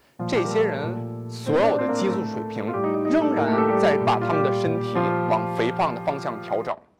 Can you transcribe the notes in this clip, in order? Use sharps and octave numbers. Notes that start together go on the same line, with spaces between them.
A#2 F3 F4
G3 G4
A#4
A3 A4
A#2
A2 C4 C5
D4 D5
C4 C5
A#3 A#4
A#3 A#4
A2 A3 A4
F4
A2 G3 G4
D#4
D#4
D#4
A3 A4
A2 A#3 A#4
A3 A4
G4
A3 A4
G3 G4
A#2
F4
G3 G4
A#2
F3 F4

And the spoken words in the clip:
这些人所有的激素水平仍然在把他们的身体往肥胖的方向调整，